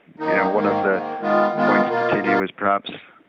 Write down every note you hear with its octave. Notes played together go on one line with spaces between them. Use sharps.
F#2 D#3 A#3 D#4
G#2 D#3 A#3
G#2 D#3 A#3
D#3 G#3 B3 F4
D#3 G#3 B3 F4
B2 A#3 F4
B2 A#3 F4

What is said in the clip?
you know one of the points Platini was perhaps